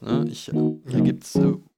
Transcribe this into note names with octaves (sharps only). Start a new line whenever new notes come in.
D#3 A#3 F4
D#3 A#3 D#4 F#4
C#3 F#3 A#3 D#4
D#3 F#3 C#4 G#4